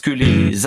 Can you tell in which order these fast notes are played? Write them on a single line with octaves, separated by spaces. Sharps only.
C#3 F#2 E3